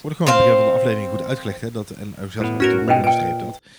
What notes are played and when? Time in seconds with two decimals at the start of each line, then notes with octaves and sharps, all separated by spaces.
0.27 C4 C5 F5
2.40 A2 B3
2.60 C#4 F#4 A#4
2.88 G#2 B2 G#3 B4 D#5 G5
3.04 A#2 B4 G5 D7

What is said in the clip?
Wordt gewoon aan het begin van de aflevering goed uitgelegd. Hè, dat, en ook zelfs Abit de Boel onderstreept dat.